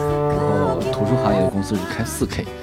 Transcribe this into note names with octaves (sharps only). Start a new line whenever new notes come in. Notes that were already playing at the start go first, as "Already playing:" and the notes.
Already playing: D3
C3
A#2
C3
C3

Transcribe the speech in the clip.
然后图书行业的公司是开四 K，